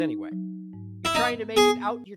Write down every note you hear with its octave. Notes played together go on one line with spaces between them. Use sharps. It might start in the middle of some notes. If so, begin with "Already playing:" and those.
Already playing: D#4
F#3
G#2
E4
B3 D#4
B3 G#4